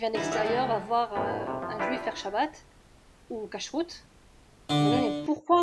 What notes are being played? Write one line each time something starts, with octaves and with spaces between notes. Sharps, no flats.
D3 E3 G3 D#4 E4
D#2 A#3 E5 F#5 G5
C#2 G#3 A3 A5
F#2 A2 B3
C3
F3
D4 E4 F4 G4 B4 F5
D3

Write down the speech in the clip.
vient de l'extérieur va voir un juif faire Shabbat ou kashrut. Il va dire, mais pourquoi